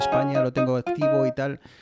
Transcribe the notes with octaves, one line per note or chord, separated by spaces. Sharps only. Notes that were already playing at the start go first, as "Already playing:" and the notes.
Already playing: C#3 F#3 C#4
D#4
D#4
D#4
F4
D#4